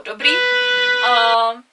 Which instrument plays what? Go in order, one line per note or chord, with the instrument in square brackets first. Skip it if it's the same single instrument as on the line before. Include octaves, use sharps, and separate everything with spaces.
[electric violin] B4